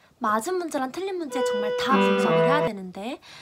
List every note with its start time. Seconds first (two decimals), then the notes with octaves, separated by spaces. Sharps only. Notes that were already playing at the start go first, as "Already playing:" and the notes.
1.31 B4
1.90 G3 B3
2.28 E3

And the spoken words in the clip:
맞은 문제랑 틀린 문제 정말 다 분석을 해야 되는데